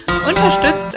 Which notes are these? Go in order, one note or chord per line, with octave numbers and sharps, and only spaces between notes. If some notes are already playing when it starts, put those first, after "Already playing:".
F3
F3 G3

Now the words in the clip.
unterstützt.